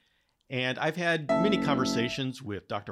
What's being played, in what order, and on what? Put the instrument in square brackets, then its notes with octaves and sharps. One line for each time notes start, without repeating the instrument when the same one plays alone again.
[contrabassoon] F#1 [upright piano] E5 A5